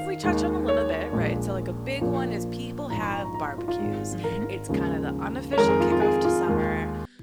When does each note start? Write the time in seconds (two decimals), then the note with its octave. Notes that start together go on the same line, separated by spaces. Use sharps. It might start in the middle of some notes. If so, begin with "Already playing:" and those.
Already playing: D#3 F5
0.23 D#2 D#3 G#3
0.69 C#5
1.12 A#1 A#2 G#3
2.01 A#1 A#2 F3
2.90 A#1 G#2 F3 A#5
3.01 C#6
3.12 A#5
3.24 A#5
3.34 A#5
3.58 F4
3.68 F4
3.79 G#1 G#2 G#3
4.24 A#4
4.69 D#2 C#3 F3 G#3
5.53 C#5
5.57 F2 D#3 G#3 A#4
5.69 G#4
5.80 F4
5.92 F4
6.02 G#4
6.25 F4
6.47 D#2 D#3 G#3